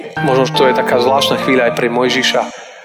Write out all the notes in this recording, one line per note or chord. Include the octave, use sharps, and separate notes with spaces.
D#3 G5 G6
G3 A#3 D4 A4 A5
A2 A4 A5
C5 C6
F3 A#3
D#6
D5 D6
D#3 D#5 D#6
A#3 D4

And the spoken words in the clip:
možno to je taká zvláštna chvíľa aj pre Mojžiša